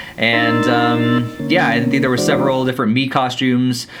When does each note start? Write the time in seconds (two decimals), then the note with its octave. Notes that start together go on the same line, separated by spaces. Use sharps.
0.33 D4 D#4 A#4 C6 E6 A6
1.40 D3 A#3 C#4
2.18 E3 G#3 D4 F#4 C5 D5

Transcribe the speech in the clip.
And um, yeah, I think there were several different Mii costumes.